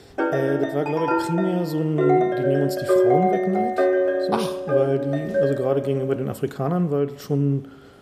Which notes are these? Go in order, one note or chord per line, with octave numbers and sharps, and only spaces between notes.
C#4 E4 G#4 B4 D5
E5
D5
E5
A5
B5
E4 B4 A5
E5
F#4 B4 E5
F#5
E5
D5
C#5
D5
D5
F#4 A4 C#5
D5
F#5
F#5
E5
F#5
C#4 F#4 A4 C#5 E5
C#5
D5
D4 A4 C#5
E5
C#5
D5